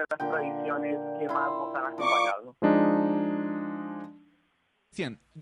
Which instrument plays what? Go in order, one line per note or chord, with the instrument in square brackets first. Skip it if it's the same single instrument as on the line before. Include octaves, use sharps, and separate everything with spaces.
[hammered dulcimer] A#2 D3 G5
E4 C6
[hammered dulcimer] F3 D5 A#5 [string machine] C#6 D6
[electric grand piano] F3 G#3 D4 D#4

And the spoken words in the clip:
de las tradiciones que más nos han acompañado. Cristian,